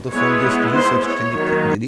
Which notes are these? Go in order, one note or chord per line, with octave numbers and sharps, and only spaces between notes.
G#3 B3 E4 C#5
C5
C#5
D#3 F#3 A#3